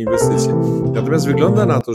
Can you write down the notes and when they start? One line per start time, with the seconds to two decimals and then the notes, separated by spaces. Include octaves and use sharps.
0.07 C5
0.13 A#4
0.21 C3 A4
0.36 A3
0.52 E3
0.67 C3
0.82 C3
0.98 A#3
1.13 F3
1.28 C3 A4
1.44 A#2 A#4
1.59 A#3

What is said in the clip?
inwestycje. Natomiast wygląda na to,